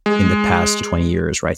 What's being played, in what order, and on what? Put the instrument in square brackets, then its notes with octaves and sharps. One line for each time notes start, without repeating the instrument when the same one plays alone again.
[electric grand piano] G#3